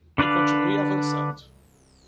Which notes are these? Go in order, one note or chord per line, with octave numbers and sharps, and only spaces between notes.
D3 D4 B4 D5 F5